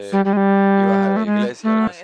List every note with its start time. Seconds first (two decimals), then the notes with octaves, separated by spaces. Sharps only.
0.12 G3
0.25 G3
0.33 G#3
0.37 G3
1.16 A3
1.26 G#3
1.63 A3